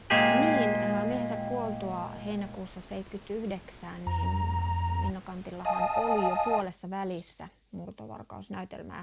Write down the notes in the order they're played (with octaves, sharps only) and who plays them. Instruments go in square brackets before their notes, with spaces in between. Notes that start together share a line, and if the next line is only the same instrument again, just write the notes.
[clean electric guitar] A#2 G#3 A#3 C4 G4 G#4
[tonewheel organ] F2 A#5
D#5 F5 G#5 A5 D#6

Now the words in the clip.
Niin, äh, miehensä kuoltua heinäkuussa 79, niin Minna Kantillahan oli jo puolessa välissä murtovarkausnäytelmää.